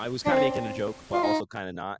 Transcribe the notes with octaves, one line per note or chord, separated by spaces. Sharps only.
D4
C4
F4
D#4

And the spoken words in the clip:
I was kind of making a joke, but also kind of not.